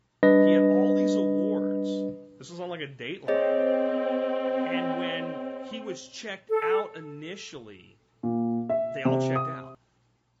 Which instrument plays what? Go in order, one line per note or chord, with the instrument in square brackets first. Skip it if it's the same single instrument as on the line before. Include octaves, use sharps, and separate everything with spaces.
[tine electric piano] G3 D4 B4 D#5 A#6
[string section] C4 [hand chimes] G#4 C#5 D#5
[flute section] A4
[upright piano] A#2
E5
C3
D#6